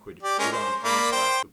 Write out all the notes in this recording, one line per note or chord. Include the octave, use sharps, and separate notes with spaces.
G4 D5
G#3 C#4 A#4
C5
A#3 D5 B5
C5 G5